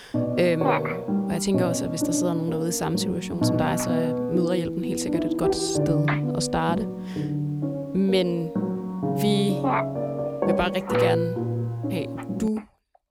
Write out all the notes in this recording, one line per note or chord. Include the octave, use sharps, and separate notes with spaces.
B2 D5
A#3 C#5
G3
B2 C#4
C#4 D4
A#3
F#3
B2
B3
E3
B3
D4
E4
E3
G4
D3 D5
B3
F#3
D3
C#4
A#3
F#3
C#3
C#4 D5
E5
A#3 D5
D5
G3 C#5
A#2 B4
A#2
C#4
F#3